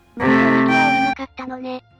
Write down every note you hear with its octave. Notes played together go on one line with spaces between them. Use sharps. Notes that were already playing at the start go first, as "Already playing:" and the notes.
C3 A3
G5